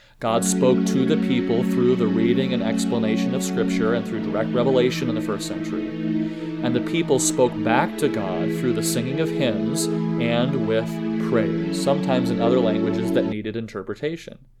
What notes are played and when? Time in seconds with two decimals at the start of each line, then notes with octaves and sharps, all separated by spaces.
0.22 F#3 A3 C#4 F#4
3.97 E3 A3 D#4
7.73 E3 A3 E4 G#4
11.48 F#3 C#4 E4 A4